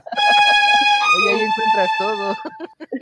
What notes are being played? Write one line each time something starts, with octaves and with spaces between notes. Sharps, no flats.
G#5
D#6
A5